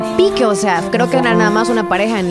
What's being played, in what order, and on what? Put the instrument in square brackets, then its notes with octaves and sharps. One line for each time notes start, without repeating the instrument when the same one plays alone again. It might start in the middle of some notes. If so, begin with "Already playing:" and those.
Already playing: [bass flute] A3 [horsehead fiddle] F4
[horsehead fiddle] G4
[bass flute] G3 [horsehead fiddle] F4
[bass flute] F3
E3
F3